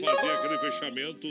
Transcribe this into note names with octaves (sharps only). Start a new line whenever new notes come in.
D#5
C#5
G#5
C5
D#5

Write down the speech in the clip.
fazer aquele fechamento